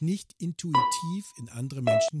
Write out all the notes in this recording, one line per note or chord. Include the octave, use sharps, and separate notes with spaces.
B5
E5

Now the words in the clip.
nicht intuitiv in andere Menschen